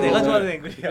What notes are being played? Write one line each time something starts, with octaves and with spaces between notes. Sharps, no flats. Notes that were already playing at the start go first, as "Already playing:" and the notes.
Already playing: D#2 C#3 G#3 C#4 G#4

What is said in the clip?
내가 좋아하는 네. 앵글이야.